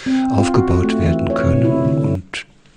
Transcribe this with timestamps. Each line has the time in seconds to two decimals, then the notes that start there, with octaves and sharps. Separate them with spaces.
0.06 C4
0.39 F4
0.54 F#4
0.84 A3
1.04 E3
1.30 C#5
1.44 C3
1.65 E4
1.85 D3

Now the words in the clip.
aufgebaut werden können und